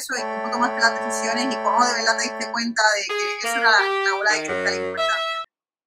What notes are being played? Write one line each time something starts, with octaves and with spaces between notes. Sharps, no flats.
A3 C#5 D5 G5 B5
G#4
A#3
G4
D#3
F#2
E5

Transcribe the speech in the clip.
eso y cómo tomaste las decisiones y cómo de verdad te diste cuenta de que eso era la bola de cristal importante.